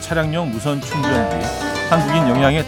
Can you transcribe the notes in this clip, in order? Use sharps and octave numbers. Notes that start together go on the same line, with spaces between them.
B4
D4
A#3
F#4
F#4
D4
D5
G#3
E4
B2
F3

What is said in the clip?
차량용 무선 충전기 한국인 영양에